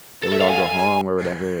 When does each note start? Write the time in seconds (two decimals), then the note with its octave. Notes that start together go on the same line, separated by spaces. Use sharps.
0.23 A4
0.32 E5
0.41 F5
0.49 G#5